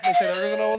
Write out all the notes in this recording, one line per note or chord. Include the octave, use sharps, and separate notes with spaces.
F#5
F5
D#5
C#5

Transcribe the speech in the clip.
and they say, there goes another one